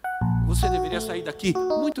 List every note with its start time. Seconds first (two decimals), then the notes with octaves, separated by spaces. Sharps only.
0.04 F#5
0.21 A#1
0.63 F#4
0.93 A3
1.55 F#4
1.70 D#4